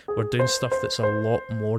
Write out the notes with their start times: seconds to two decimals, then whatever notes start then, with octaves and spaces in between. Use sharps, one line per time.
0.08 G#4
0.39 C5
0.72 C5
1.03 C5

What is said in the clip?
We're doing stuff that's a lot more